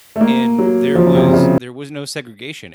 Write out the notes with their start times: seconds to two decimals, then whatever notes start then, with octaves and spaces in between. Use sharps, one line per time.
0.16 A3
0.21 A#3
0.58 F#3
0.95 F3
1.06 C#3
1.15 C3
1.28 C3
1.33 C#3